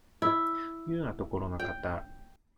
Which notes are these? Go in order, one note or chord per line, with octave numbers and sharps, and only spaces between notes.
E4
G5